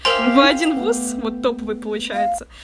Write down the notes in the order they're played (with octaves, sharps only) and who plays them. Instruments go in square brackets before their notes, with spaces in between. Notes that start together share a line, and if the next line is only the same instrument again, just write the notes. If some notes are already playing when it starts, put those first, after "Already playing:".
[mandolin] G4 E5 F5 [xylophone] A#4 C5 C6 [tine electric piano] G#5
[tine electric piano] A3 B3
[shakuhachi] F5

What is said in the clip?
в один вуз, вот топовый получается,